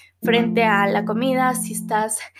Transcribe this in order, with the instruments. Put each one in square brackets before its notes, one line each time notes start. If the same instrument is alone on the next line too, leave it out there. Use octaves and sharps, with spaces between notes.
[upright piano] A2 F3 A3